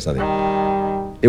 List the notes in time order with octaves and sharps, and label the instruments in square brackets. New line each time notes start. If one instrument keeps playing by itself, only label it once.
[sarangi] D#3 [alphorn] G3